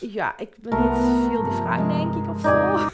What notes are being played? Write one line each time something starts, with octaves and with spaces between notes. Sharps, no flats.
C2 A3 B3 A#4
G2 C3 F3
G#3
F2 A2 C#3 D#4 D5 G#5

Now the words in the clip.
Ja, ik ben eens veel die Frank, denk ik, of zo.